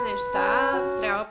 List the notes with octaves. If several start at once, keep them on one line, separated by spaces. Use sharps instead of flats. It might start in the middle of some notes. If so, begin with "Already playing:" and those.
Already playing: B4
C#4
F#4